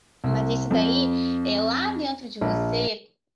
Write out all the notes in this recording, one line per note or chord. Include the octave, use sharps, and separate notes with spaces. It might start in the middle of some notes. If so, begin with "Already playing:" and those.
C2
F2
A#1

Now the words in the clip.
mas isso daí, é, lá dentro de você,